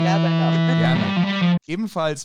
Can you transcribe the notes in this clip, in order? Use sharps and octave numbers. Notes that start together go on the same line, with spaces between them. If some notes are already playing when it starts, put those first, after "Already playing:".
Already playing: E3
G3
F3
G3
F3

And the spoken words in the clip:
da sein darf. Gerne. Ebenfalls